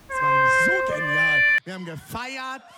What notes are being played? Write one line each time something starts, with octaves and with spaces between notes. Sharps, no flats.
C5
D5